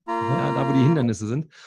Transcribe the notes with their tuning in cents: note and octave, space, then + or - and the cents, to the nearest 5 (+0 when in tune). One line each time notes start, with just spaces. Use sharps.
A#3 -30 F4 -35 A#5 +0